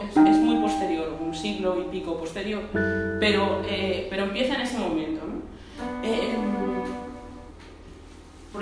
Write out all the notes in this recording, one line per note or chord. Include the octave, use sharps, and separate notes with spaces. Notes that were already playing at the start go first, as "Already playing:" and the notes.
D#4 G5
F#2 G3 E4 A4 F#6 A6
B3 D4